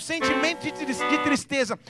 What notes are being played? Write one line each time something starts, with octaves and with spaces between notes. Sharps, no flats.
B2 F#3 A3 C4
B3 D4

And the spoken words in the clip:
sentimento de tristeza